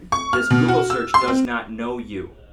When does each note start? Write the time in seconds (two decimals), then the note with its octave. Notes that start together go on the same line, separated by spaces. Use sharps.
0.12 C#6
0.33 F6
0.51 B2
0.68 F#4
0.90 E6
1.14 C6
1.28 C4